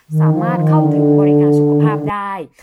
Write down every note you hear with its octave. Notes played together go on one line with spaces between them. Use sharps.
D#3
F3
D#3
D3
D#3
D3